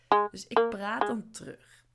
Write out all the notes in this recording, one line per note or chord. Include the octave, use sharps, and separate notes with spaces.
G#3
A#3
G#3